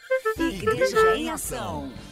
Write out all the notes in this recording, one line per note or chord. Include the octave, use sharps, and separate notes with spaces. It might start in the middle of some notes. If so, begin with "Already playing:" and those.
C5
A4
E4
A4
C5
A4